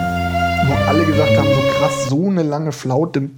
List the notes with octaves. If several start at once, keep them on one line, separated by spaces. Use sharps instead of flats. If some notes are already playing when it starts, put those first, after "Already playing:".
Already playing: F2 F5
F5
G2 D5
G#2 C#5
A2
G#2
C#3